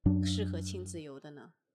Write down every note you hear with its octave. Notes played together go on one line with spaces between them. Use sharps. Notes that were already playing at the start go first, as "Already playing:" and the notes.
F#2 F#3 D4